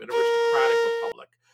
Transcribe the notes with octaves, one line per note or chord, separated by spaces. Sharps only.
A#4